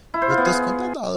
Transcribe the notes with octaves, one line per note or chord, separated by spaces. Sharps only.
E4
C5
F4
B3
G#4